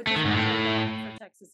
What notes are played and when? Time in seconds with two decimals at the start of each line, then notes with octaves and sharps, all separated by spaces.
0.07 A3
0.16 D#3
0.25 G#2
0.34 A2